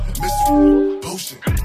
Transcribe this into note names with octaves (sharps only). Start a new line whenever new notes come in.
G#5
D5
G5
D4
G4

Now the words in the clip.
mystery, potion,